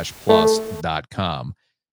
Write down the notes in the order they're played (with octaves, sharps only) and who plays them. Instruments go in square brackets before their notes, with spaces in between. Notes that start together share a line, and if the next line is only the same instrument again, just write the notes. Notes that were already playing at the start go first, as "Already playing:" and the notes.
[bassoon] A3